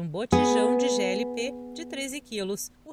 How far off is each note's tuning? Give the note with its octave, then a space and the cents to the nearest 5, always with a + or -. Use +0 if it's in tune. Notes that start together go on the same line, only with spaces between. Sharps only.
B3 +0 G#4 +0